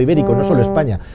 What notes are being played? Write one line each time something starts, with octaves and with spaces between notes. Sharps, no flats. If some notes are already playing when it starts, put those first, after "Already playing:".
G3